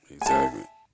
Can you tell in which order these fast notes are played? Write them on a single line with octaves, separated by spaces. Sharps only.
G#5 A5 E5